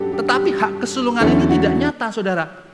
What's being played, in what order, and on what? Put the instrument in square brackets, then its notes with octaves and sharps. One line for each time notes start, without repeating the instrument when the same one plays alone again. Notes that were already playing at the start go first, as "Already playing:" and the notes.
Already playing: [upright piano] G2 F#3 C#4 G4 A4
G4
G4
E2 D3 F#3 C#4 E4 A4
F#4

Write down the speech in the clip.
Tetapi hak kesulungan ini tidak nyata, saudara,